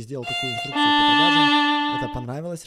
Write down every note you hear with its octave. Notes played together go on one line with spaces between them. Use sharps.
F5
D4